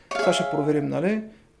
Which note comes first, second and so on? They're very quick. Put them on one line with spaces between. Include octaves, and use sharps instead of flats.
C#5 F5 G#4 E5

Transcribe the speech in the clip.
сега ще проверим, нали,